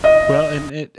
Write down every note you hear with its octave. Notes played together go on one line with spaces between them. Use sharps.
D#5